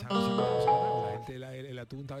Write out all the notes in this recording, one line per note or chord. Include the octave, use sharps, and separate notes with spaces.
G3 A#3
F2 B2 A4
G#5